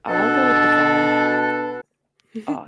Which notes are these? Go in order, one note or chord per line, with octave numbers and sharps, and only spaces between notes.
B2 D4 A4